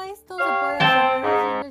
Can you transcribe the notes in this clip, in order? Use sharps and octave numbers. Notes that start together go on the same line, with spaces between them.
G4 C#5 F5
C4 G5 A5
G#2